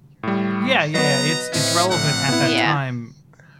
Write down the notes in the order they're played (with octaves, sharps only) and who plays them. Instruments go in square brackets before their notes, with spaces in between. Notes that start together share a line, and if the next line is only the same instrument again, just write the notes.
[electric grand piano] A2 G3
[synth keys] F#3 B3 [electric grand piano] B4 D#5 [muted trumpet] A#5
[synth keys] A2 C4 E5 [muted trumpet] C#4
[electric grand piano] A#1 [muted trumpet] F#5
[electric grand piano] B3 E4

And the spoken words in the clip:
Yeah, yeah, yeah. It's it's relevant at that Yeah. time.